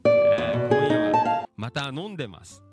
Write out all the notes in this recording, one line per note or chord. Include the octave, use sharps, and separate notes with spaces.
D5
E2
B2
G#4
D#4
A5
F5